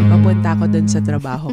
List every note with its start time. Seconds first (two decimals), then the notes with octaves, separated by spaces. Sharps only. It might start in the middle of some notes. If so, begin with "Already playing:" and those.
Already playing: G#2 G#3